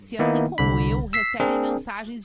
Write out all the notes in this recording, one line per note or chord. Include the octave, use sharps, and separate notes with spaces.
D#3 A#3 B3 D#4 E4
C2 D3 B5
E6 B6 C7
C4 D4 G#4 A#4